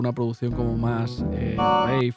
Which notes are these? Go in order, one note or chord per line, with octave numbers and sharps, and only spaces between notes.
G#1 D#3
B2
D#2 D3 E3 G3 A#3 B3
D2 F#3 A#3 F#4 D5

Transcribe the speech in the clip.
una producción como más eh, rave